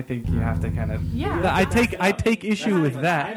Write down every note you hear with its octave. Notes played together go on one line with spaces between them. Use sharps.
G1 E2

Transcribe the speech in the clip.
think you have to kind of. Yeah. I take I take issue That's with like- that.